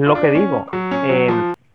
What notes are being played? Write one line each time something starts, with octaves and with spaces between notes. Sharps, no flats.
F4
D4
C#4
F#3
C#4
F#3
F3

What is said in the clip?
lo que digo. eh,